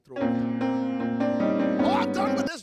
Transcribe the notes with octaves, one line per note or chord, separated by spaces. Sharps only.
C#4
A#2 C4
A#3 C4
A#2 C4
C4 D4
G3 C#4 D#4
C4 D4
G#2 B3 C#4
G#3 C#4
C4